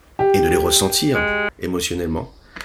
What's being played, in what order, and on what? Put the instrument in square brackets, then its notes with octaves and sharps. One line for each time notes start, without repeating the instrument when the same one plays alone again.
[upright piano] G4
[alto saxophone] G#3